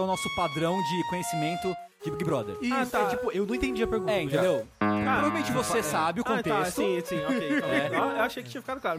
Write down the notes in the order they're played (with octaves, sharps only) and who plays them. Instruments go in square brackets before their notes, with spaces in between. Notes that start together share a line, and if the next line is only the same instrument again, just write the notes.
[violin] C#6
A#5
F5
[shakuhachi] G#4
B3
B4
F#4
C#5
[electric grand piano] G#2
[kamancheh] D#5
B4
C#5
C#5
C#4 A#4